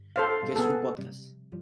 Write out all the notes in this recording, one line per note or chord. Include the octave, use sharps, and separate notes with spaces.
A4 C5 F5
B3 G#4 A4